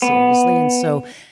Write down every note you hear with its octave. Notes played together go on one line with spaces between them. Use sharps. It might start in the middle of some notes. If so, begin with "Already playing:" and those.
B3